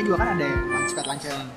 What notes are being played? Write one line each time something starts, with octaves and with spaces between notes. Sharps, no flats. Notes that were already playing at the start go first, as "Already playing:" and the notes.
Already playing: F4
G#4
A#4
D5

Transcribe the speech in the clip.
juga kan ada yang launchpad launchpad